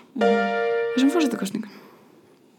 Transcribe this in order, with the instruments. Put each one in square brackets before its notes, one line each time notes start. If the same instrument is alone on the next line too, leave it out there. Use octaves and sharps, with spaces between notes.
[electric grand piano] A#4 D5 F5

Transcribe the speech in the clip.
Mhm. þessum fórsetakostningum